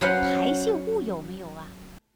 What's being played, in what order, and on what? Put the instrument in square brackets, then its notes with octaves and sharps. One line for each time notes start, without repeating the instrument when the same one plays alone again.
[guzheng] F#3 C#4 B4 C5 F5 F#5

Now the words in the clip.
排泄物有没有啊？